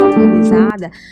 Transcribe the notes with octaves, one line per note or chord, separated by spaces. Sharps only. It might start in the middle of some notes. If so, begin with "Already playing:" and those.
Already playing: D4 G4
A3
A3